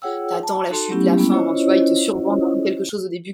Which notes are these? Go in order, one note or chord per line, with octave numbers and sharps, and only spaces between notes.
F4 G#4 C#5 F#5 G5 E6
A5
D#4 F#4 A4 A5 C6
F#3 A3 B3 C#4 E4 G4
G3 A#3 B3 C#4 E4
C#4 E4 F4 C5 C#5 D#5